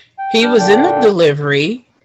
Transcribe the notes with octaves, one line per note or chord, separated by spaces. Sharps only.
G5
G3 D4 F6 G6
A#2 D3 D4 G5